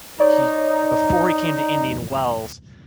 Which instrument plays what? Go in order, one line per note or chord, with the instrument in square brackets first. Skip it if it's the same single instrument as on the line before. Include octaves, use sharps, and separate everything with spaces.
[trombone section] D#4 [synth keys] C#5 D5